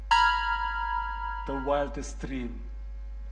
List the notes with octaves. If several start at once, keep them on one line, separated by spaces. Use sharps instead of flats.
A#5 B5 F6 G#6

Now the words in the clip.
the wildest dream.